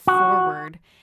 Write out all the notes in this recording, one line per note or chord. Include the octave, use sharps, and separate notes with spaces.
F#4